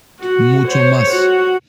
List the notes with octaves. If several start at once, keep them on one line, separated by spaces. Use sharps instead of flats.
F#4
C5 C#5
F#4